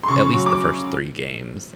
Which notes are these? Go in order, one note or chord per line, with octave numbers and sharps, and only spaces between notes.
C6
C#3 C#6
F#3
D6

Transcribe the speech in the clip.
at least the first three games.